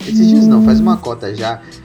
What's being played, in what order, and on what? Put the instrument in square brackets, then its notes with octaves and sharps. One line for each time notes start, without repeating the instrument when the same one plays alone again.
[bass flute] A3